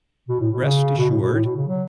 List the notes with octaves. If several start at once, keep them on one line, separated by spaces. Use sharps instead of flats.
B2
A2
B2
C#3
B2
A2
B2
A2
B2
C#3
F#3